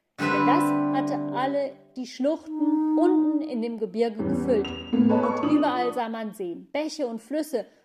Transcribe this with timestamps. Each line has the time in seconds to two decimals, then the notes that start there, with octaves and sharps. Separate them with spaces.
0.18 D3 G3 C4 B4 E5
2.46 D#4
4.19 E2 G3 C#4
4.65 F7
4.92 A2 A#3 B3
5.09 A4 B4 C#5 D#5 A5
5.23 C#6
5.43 F3 D4 D#6 F#7